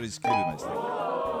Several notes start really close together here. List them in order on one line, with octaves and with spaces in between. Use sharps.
G5 D#5 B5 G#5